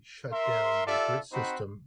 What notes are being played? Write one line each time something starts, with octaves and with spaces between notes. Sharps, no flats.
A#4 E5 C6
F4 G4 A4 D5 E5
C4 D#4 F#4 C5 F#5 B5